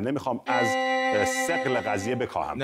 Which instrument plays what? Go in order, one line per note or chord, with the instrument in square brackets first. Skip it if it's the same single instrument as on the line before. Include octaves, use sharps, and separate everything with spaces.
[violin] C4 B6